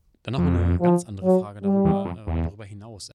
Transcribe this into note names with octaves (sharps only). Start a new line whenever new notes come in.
F2
F3
F#3
G3
E2
F2
E2